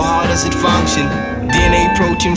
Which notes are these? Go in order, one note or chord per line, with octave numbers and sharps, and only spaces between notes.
C#5 G5
G5 A5